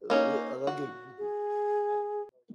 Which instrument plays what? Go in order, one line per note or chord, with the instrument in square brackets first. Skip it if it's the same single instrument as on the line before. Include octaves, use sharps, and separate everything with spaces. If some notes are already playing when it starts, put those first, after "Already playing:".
[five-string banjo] A#3 C#4 D#4
F#4
[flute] G#4